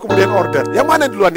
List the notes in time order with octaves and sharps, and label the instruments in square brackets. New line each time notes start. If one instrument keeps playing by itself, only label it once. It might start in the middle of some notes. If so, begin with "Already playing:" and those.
[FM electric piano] A2 D4 F#4 A#4 E6 G#6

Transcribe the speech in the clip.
kemudian order. Yang mana duluan